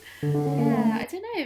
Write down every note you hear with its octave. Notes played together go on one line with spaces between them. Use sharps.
D3
D3
C#4
A#3
A3